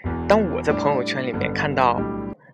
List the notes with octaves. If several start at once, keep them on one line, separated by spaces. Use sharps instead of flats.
E1 E2 E3
A2 G3 D4 G4 D5
A1 G2 D3 B3
B1 A2 G3 D4 G4